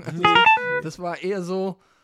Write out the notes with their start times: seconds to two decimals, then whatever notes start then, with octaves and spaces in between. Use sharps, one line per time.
0.25 G#4
0.35 A#4
0.46 A5
0.57 B4